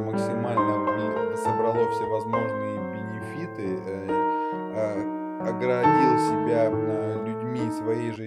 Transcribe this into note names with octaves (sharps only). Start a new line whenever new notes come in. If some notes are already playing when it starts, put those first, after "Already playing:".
Already playing: A2
G3
D#4 C5 C6
C5 C6
A3
A#4 A#5
A2 A4 A5
A#4 A#5
A3
A#4 A#5
C4 C5 C6
F#3
A2
F#3
D#4 A#4 A#5
F#3
D#4
F#3
D#3 A4 A5
A3
A2
A3
D#4